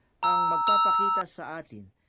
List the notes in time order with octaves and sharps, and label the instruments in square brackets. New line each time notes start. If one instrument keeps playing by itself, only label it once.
[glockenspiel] A#5 E6
E6 F7